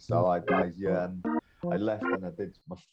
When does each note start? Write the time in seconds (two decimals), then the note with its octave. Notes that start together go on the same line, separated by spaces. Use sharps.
0.09 A#2
0.48 F#3 C#4 G#4 C5
0.86 F3
1.25 A#3 D#4
1.63 F3
2.01 C4 F4 A#4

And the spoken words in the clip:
So I, I um, I left and I did my